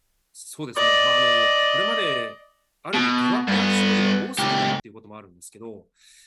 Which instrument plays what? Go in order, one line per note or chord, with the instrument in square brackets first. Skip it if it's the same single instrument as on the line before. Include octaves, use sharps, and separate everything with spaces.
[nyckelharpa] D5 D#5
[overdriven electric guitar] B2
G2 B3
C#2 G4